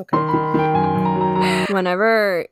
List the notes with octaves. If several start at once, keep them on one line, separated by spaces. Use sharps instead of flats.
D#3 C6
D#3 B5
B5
D#3 G5
F#2 G#5
F#2
A#5
F#3
A#5
F#3 A#5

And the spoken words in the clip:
okay. Whenever